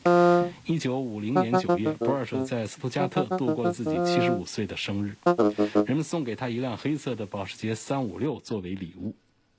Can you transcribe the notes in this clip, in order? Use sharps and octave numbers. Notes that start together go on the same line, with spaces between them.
F3
F#3
F#3
F3
D#3
A#2
C3
F#3
F#3
F#3
D#3
F3
D#3
F3
F3
A#2
G#2
G#2
G#2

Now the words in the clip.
一九五零年九月，博尔舍在斯图加特度过了自己七十五岁的生日，人们送给他一辆黑色的保时捷三五六作为礼物。